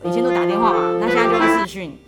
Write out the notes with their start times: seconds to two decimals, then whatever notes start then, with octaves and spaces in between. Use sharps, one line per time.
0.05 F3
0.27 F4
0.50 G4
0.62 G4
0.72 A4
1.07 B4
1.15 A4
1.23 G4
1.32 F4
1.40 E3 A3 C4 E4